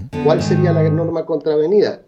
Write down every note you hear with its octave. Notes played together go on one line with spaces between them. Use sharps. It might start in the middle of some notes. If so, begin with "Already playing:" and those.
D3 B3
G#2 D#3